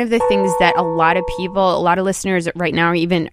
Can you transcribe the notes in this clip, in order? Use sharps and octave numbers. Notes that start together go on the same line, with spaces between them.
B4 A5 A#5 C#6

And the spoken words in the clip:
of the things that a lot of people, a lot of listeners right now even